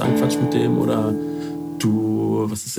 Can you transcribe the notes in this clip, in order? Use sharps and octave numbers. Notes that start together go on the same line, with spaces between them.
E2 B2 D3 E3 A3 D4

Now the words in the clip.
anquatschen mit dem oder du, was ist